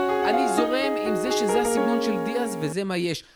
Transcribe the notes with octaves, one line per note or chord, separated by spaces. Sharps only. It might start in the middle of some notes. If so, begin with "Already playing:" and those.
Already playing: C#4 F#4 C#5 F#5
G#4 G#5
F#5
F4 F5
F5
D#4 D#5
G#4
F#4
F#4
G#4
A#4
G#4
A#3 A#4
C#4 C#5